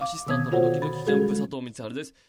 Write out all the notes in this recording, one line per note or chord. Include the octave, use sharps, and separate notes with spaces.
F5 D6
B2 D3 D#3 B3 D#6 G#6
F4 F#4 A4 C5 C#5 F#5
B5 A6
G3 G#3 C#4 F#4 G#4 A4